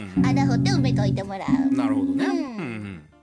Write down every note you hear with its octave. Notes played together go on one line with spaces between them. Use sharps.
F1 A#2 F#3 C#4
C4 C#4